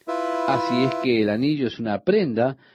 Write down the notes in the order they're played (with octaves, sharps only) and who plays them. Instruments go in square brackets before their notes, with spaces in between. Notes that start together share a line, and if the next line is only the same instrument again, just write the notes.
[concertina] E4 F4 B4 E5